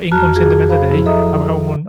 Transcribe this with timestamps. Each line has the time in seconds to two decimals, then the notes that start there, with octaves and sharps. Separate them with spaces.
0.12 F2 F#4 A5 A#5 F6 F#6
0.36 F#3 F4 G#4
0.69 C5 F5 B5
0.90 F3 E4
1.06 A4 D#5 E5 A#5 D#6